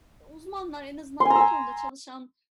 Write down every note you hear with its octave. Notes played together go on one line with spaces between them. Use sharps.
C6
G#5
A#5
E6
G#5